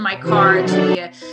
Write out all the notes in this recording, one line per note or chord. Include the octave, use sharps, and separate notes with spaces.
C3 E3 C4 F#4
D#3 F#3 D4 A4 D5